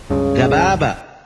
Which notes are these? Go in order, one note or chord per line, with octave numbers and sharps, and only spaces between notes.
C#2 G2 C#3